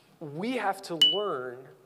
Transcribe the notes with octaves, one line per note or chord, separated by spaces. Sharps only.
F#7